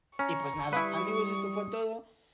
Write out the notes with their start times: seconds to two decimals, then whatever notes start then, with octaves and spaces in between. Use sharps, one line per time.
0.19 C#4 A#5 C#6
0.73 G3 E4 B4 D#6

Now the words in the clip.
Y pues nada, amigos, esto fue todo.